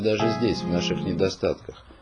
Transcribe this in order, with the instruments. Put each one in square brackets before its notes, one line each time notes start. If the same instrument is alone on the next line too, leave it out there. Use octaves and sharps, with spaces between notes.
[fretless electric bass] C3 F#3 B3 [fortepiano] G#4 E5
[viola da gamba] F3 G#3
[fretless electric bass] D3 A3